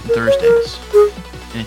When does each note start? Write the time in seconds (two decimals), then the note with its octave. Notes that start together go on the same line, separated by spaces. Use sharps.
0.09 A#4
0.27 C#5
0.43 A#4
0.93 G#4